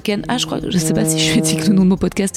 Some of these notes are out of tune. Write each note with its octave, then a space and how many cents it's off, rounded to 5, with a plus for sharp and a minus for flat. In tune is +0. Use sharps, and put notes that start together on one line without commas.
D#3 +30
D#3 +30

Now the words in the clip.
ken. Ah, je crois, je sais pas si je lui ai dit que le nom de mon podcast